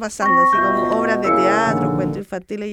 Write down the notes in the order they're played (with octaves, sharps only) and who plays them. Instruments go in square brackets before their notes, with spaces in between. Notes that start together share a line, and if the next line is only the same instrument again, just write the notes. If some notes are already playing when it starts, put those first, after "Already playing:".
[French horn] C4 [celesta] C#6 A#6
[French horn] B2 [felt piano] F4 E5 G6
[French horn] C#3 [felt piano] A#3 E4 C#7 [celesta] E6
[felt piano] A#1 D3 D#3